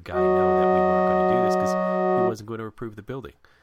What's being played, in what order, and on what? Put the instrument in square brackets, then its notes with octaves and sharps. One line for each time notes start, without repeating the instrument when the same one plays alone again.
[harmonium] F#3 F#4 D#5